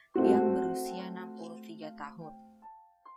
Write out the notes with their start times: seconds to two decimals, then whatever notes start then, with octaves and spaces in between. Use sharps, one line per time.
0.15 A3 C4 F#4